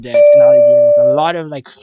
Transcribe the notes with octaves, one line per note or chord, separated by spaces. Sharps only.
D5